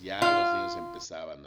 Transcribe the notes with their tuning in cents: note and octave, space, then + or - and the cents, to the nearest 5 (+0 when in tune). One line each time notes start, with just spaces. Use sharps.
F4 -15